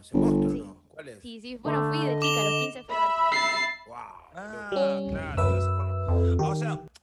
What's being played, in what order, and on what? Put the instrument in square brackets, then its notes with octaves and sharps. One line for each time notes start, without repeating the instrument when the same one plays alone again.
[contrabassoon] G1
[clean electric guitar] D3 [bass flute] A3
[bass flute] D#5
[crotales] D6 F7 G7
[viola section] E5 B5
[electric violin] A6 C7
[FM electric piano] G3 C#4
[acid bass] F#2 [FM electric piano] B4 E5 E6
[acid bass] F2
[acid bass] D#3 [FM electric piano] G4